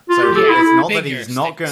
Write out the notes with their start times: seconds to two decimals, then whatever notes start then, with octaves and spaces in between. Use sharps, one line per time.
0.10 F4
0.23 G4
0.36 A4
0.50 E4
0.63 E4